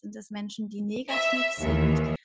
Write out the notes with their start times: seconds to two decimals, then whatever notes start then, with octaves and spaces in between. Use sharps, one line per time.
1.10 E5
1.61 D#2 E3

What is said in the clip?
Sind es Menschen, die negativ sind,